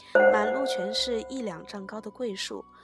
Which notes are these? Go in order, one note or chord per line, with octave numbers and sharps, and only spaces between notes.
C5 F#5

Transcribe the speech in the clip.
满路全是一两丈高的桂树，